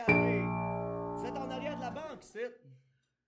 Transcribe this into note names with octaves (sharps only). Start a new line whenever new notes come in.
A#1 D7